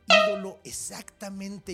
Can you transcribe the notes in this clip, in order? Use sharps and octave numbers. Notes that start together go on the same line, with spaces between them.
D#5 E5